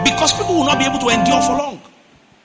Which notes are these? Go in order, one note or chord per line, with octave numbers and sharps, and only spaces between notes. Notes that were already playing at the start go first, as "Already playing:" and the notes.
Already playing: A2 F3 A4
G4
A2 F3
F2 C3 G3 G4
F2 C3 G3 F4
D4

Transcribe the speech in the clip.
Because people will not be able to endure for long.